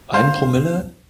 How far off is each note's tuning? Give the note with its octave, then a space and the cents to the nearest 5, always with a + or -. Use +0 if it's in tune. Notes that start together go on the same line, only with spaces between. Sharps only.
C5 +15 F5 +0